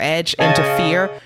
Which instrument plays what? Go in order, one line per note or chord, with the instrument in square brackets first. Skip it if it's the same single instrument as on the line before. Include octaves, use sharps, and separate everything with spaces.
[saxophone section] C#3 [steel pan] D#5 G#5 A5